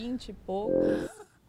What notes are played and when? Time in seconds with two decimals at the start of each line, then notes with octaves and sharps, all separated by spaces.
0.65 F1 C5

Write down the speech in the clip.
20 e poucos.